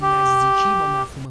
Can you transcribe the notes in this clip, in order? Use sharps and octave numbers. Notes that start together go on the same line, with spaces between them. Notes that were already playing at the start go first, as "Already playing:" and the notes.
G4